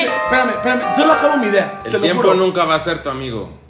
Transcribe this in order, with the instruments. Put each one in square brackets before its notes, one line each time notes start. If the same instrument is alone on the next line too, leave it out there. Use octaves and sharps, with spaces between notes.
[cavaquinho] C5 E5 [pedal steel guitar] D#5 A5
[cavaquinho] G4 C#5 F#5
[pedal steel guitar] A#4 C5
G6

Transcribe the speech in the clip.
fíjate, espérame, espérame, solo acabo mi idea. El te lo tiempo juro. nunca va a ser tu amigo.